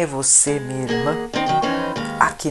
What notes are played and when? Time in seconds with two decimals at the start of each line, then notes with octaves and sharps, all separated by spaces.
0.47 G#3
0.87 D#2 A#3 G#4 F#5
1.33 D3 D#3 C4 D#4
1.46 D#3 F#3 G5
1.62 F2 E3 C#4 D#4 C5
1.96 D#2 G#3 F5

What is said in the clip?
é você, minha irmã, aqui